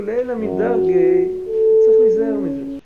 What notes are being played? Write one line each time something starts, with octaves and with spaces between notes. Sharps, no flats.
F#2
F#4
A4
C#4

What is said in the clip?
לאלה מדרגה, צריך להיזהר מזה.